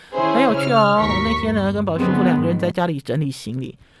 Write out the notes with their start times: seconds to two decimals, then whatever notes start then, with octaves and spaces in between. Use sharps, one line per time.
0.13 D#3 C#4 E4 G#4 C5
0.55 C#3 F6
1.00 G#1 D#2 A#4 C#6 B6
1.36 G1
1.97 D3 F3 F#3 G#3 B3 C4
2.34 G#2 D#3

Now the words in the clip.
很有趣哦！我那天呢跟宝师傅两个人在家里整理行李，